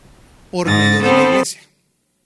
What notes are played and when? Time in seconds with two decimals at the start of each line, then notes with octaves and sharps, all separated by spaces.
0.65 G#2 A6 A#6
1.01 B3 C4 A4